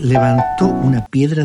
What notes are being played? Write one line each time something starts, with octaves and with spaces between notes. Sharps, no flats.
E5 G5
F#5 A5
B2 F#3 C#4 E4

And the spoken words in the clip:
levantó una piedra